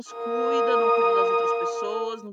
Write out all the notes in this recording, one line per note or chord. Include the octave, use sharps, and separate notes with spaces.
A#3 D#6